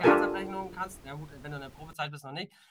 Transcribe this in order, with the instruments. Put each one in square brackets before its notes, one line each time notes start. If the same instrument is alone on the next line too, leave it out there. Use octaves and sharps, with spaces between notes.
[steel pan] D4 F4 G4 A4 A#4 G#5